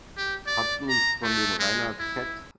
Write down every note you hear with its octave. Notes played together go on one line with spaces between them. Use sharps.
G4
D5
A#5
A3
G#3
E4